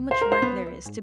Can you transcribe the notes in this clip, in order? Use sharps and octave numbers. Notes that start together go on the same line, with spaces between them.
C5
A#4
C5
B3